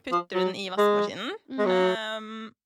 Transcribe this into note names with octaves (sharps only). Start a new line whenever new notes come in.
F3
F#3
G#3
G#3
F#3